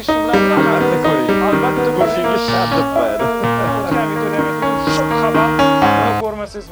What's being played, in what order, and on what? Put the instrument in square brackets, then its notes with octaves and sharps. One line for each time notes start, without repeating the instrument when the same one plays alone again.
[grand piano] D#4
G3
D#3
B3
D#4
G3
D#3
B3
E4
A#3
A#2
C#4
E4
A#3
A#2
C#4
D#3
A#3
D#3
C#4
D#3
A#3
D#3
C#4
G#2